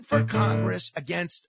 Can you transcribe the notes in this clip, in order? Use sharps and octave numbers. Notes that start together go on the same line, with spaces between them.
A2 D3
A2 D3